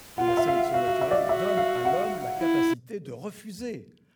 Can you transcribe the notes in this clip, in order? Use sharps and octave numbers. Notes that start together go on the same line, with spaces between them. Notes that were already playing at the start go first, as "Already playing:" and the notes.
F4 F#5
F5
E5
F5
F#4 F5
F5
E5
D5
D#5
F#4 E5
F5
F#5
E4